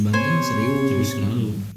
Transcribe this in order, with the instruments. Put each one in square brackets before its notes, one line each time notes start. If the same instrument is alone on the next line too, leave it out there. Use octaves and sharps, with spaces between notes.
[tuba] C3 [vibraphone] B3 [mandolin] C5 G#5 [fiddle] C#5